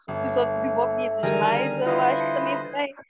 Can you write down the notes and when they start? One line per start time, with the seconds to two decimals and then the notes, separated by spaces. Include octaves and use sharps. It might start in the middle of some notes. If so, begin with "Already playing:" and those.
0.08 G1 A3
1.23 D3 D#3 G3 G#4 G#5 A#5 F6
1.86 E3 F4 B4 C5 D#5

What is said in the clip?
dos outros envolvidos, mas eu acho que também vai,